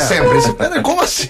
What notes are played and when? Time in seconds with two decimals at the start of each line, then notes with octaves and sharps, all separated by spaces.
0.20 B4
0.26 B5
0.31 A#4
0.36 A#5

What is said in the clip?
sempre. Pera, como assim?